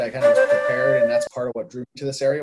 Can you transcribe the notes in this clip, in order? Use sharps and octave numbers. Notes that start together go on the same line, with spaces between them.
D5
C5
D5